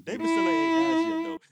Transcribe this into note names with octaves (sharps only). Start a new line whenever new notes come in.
E4